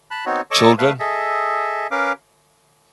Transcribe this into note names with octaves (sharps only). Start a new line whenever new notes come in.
A5 B5 F#6
B3 C4 D#4 F#4 C#5
A4 C#5 D#5 A5 C#6 D6
A3 B4 F5
G#4 A4 D#5 E5
C#4 A#4 B4 F5 D6